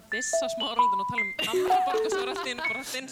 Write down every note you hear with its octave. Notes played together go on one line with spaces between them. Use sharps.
A6
E5
F#7
B5
C7
F7
F#4
F#5
A4
G4
C#7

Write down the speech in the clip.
að dissa smáralindin og tala um og er í einu bara þinn